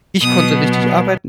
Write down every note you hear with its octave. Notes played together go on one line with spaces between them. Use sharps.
B2 F#3 B3 D#6